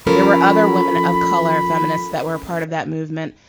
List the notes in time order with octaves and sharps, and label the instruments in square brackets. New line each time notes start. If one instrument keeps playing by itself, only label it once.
[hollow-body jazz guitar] F3 [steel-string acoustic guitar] C#4 A4 A#4 [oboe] B5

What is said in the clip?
There were other women of color feminists that were a part of that movement.